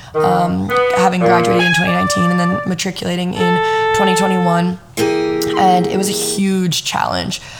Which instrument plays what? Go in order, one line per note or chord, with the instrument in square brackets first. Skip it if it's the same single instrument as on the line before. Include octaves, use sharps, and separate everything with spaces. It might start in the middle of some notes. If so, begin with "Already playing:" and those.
[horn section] D#3
B3
A#2
G#5
D5
[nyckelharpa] A4
[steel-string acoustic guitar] E3 A#3 G4 G#4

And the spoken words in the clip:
um, having graduated in 2019 and then matriculating in 2021 and it was a huge challenge,